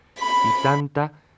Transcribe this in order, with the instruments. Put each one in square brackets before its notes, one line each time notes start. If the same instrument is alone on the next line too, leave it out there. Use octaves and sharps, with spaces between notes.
[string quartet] B5